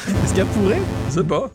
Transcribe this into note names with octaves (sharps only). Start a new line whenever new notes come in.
B1 F2 A2